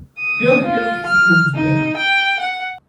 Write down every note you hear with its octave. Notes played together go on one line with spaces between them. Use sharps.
D#6
F4
F6
D#4
G5
F#5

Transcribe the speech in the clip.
Deus é que não precisa esperar.